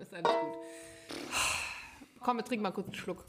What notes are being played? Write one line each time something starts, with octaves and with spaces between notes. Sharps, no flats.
E4 A#4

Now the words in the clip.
Ist alles gut. Komm, wir trinken mal kurz einen Schluck.